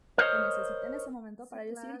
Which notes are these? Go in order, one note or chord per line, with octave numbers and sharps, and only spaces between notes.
A#4 C5 C#5 D#5